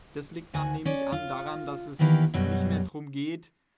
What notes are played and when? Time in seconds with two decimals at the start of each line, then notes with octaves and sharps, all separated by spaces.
0.54 D2 F#4 G#5
0.85 C#4 D5
1.12 F4
1.99 D#3 E3 A#3 B3 G4
2.34 F#2 B2 F#3 G3